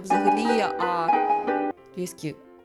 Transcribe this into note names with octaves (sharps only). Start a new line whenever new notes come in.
D4 G4 B4 G#5
G#5
D#4 G4 B4
F4 B4
G#5
D#4 G#4 B4 G5
G#5
D4 G4 B4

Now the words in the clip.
Взагалі, а, львівський